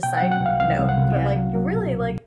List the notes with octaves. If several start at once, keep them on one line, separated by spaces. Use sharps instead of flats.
B2 G5
F#3 F#5
F#5
C2
F5
C2 F5
C2
F#5
C2
C2
F#3
F#3
B2
C2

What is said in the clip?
side note, but Yeah. like you really like